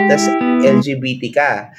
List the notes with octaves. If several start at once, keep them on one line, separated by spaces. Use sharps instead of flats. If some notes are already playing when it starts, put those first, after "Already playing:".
Already playing: G#3 G4
E4
B3
G#3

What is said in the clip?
Tapos LGBT ka,